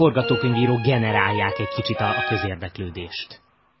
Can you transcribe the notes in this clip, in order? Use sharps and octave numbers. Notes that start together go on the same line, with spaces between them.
A#3 F6
G#5
A#4 A#5
C#5
F#4 D#5 G5 D#6 G#6